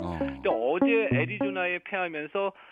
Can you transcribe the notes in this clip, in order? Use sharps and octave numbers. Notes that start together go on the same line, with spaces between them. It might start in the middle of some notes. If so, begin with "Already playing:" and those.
Already playing: E4 D5
C#4
E4
C#4
B2
C#4